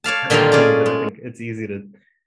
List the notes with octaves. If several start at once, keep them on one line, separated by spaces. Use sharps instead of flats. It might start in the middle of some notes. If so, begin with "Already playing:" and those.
C#5 D5 F5 A5
A#2 D3 D#3 G3 D#4 F4
C#4 G#4 D5
G#3